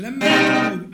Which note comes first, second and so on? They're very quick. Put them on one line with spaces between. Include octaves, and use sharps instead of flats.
G3 D#4 B2